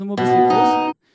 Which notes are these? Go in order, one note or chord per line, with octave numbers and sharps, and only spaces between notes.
B2
D#4